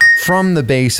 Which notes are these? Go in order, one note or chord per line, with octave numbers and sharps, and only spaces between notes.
A#6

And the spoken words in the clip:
from the base